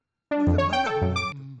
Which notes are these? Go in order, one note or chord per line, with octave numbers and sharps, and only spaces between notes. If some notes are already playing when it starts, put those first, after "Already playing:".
D4
F2
C#5
G5
A4
F#2
D6